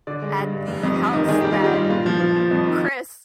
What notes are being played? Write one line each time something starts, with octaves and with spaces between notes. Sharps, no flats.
D3 D5
G#3
G2
G2
F1
F2
F1
D#3
D#3 G#4
G3 G4
F4
G2 G4
G3
A#2 F4
F3
F3
F3
F2
D#3